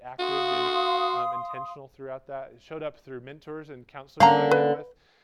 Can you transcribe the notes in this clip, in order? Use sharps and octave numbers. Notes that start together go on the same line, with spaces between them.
F#4 F5 C6 D#6
D3 A#3 C#4 F5 A#5
B4